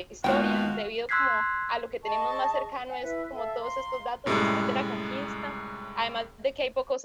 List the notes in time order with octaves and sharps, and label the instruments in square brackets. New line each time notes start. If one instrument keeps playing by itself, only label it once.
[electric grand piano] D#2 B3 [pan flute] G#3 [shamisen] F4 G5 [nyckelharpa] F#4 F5
[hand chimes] C6 E6 F#6 G#6 B6 C7
[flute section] G#4 D#5 A5 C#6
F#5 G#5
E4 B4 E5
A4 E5 F5
F5 A#5 C6
[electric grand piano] F#2 A2 C3 G3 G#3